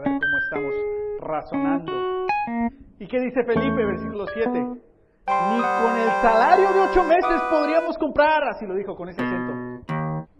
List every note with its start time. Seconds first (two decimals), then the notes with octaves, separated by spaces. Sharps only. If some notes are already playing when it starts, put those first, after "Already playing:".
0.06 C#4
0.23 G6
0.56 G#4
1.54 C#4
1.88 F#4
2.29 G#5
2.47 A#3
3.55 E2 A3 C#4 C#6 G6
4.27 D5 G#6
4.46 B3
5.28 G3 C5 G5 C6
5.59 F#5 D#6
6.07 G5
7.22 B4 F#5 D6 D#6
9.19 B2
9.89 D#2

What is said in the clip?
ver cómo estamos razonando. ¿Y qué dice Felipe, versículo 7? Ni con el salario de ocho meses podríamos comprar, así lo dijo con ese acento,